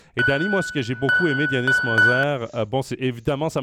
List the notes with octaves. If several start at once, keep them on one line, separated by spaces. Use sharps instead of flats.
F#6
F#6
F#6
F#6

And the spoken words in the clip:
Et Danny, moi, ce que j'ai beaucoup aimé de Yanis Moser, bon, c'est évidemment sa